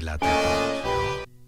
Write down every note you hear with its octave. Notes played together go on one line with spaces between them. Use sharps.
A#2 A3 C#4 D4 D#5 G#5
A#1 G4 B4